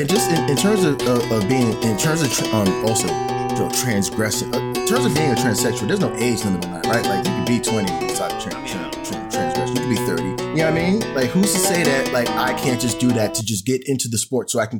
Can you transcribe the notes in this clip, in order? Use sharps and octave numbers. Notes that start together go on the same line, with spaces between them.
F#4
B2 G4
B2
B2 F#4
B2
B2 F#4
E4
D#4
B2 E4
B2
G4
B2 F#4
E4
A2 D#4
E3
E3 E4
D#4
E4
E3
B2 F#4
B2 G4
F#4
B2 G4
B2
B2
B2
B2
B2
B2
B2
B2 F#4
B2
B2 G4
B2
B2 F#4
B2
A2
A2
A2
A2
B2 G4
F#4
B2 G4
B2 E4
B2
A2 A4
E3 G4
F#4
E3
G4
A2
A2 D#4
E3
E3
A2
B2 C4
B2
B2 B3
B2
B2
B2 F#3
B2 G3
B2
E3 A3
E3
E3
F#3
A2 G3
A3
E3 B3
E3
A2 D#4
E3
F#4
E3 E4
E3
A2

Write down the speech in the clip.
and just in, in terms of uh, uh, being in terms of um also you know, transgressing uh, in terms of being a transsexual there's no age limit on that right like you could be 20 and Mhm. decide to tran- I mean, tran- I don't tran- know. transgress you could be 30 you know what I mean like who's to say that like I can't just do that to just get into the sport so I can